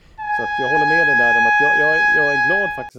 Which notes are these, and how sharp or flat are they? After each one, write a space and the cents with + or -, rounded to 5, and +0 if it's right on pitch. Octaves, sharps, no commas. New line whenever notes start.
G#5 +5